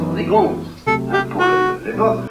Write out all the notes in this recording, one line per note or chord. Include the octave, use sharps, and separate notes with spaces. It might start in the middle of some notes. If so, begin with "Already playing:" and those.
Already playing: F#2 E3 B3 D#4
C3 F#3 A3 A4
G4
F#4
B2 G3 C4 E4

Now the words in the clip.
vous rendez compte, hein, pour l'époque,